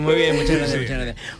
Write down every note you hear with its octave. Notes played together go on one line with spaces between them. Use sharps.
A#4 B4 C7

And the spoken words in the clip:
Muy bien, muchas gracias, Sí. muchas gracias.